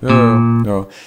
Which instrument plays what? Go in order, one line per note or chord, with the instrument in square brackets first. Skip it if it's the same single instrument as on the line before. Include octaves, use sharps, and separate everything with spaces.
[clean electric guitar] A#2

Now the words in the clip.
Jo, jo, jo.